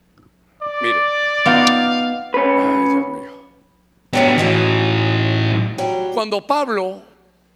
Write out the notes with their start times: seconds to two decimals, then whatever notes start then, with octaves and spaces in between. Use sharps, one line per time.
0.62 D5
1.46 B3 D#4 F4 F5
2.34 C#4 B4
4.13 A2 F#3 G3 B3 D4
4.38 A2 E3 F#3 G#3 D#4
5.78 F#3 G3